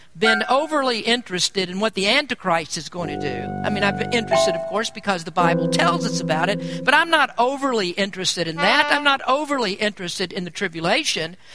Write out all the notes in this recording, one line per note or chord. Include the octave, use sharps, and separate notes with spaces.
F#5 F6 G6
G1 F#5
E5 G5 C6
E3 F3 C4 B4 C5
D4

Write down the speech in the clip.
been overly interested in what the Antichrist is going to do. I mean, I've been interested, of course, because the Bible tells us about it, but I'm not overly interested in that. I'm not overly interested in the tribulation.